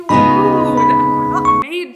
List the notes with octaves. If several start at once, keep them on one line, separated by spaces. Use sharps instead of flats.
C#3 G#3 B3 D#4 G#4 B5
B5
C#6